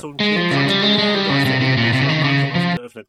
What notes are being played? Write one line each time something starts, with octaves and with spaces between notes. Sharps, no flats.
G#3
F3
C#3
G3
G#3
G#3
G3
C#3
C3
C3
A#2
C3
C#3
D#3
C#3
F3